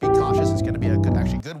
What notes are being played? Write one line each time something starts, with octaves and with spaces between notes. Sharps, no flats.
A1 G4
G4
G2 E3
E4
A1
G2 E3
B1